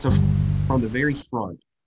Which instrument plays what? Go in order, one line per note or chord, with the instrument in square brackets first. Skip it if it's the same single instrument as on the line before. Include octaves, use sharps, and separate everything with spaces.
[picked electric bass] G1 D#2 D3 G3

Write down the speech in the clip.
so, from the very front,